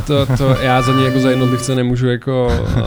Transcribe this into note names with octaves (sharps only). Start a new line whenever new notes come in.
D5
C3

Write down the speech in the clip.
to, to, já za něj jako za jednotlivce nemůžu jako...